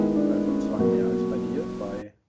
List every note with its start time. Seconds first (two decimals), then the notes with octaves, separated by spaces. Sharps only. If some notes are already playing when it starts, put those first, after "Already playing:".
Already playing: D#3 G#3 B3 E4
0.16 D4
0.47 C#4
0.79 B2 F#3 A#3